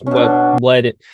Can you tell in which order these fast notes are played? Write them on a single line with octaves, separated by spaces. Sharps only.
C#4 B2 D4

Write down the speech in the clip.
What led